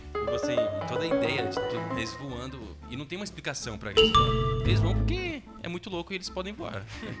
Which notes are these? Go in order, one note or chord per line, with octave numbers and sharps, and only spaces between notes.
G#4
D5
D4
D#5
E3
B4
C#4
D#3
F#4
B4
E3
C4
D#3 A3 A4 F7 F#7
F#1 B2 D6
G#1 B3